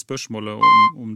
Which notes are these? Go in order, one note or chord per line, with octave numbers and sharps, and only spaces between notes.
C6